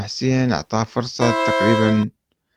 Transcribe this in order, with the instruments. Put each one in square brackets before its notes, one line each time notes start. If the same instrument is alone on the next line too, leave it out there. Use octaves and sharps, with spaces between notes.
[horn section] E4 C5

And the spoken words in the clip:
حسين أعطاه فرصة تقريبا